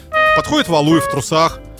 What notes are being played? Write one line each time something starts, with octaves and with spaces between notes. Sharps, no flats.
D#5
C#5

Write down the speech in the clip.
Подходит Валуев в трусах,